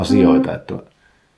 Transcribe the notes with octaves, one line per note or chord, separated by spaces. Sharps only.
C4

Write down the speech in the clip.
asioita, että